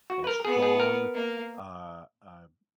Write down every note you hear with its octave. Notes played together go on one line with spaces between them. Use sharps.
F#4
B4
A#4
B3 G#4
G#4
A#4
A#3